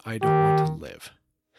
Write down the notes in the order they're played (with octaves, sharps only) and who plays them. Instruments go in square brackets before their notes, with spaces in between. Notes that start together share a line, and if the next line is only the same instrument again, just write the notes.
[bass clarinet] D#3 [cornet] G4